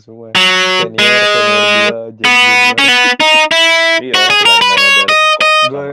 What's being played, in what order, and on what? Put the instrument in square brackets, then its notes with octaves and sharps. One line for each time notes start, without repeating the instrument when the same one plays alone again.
[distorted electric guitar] F#3
G#3
B3
C#4
B3
D#4
E4
F#4
G#4
A#4
B4
C#5
D#5
D#5